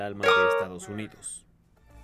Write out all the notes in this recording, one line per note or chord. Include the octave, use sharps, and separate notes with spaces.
A#4 C#5 D6 D#6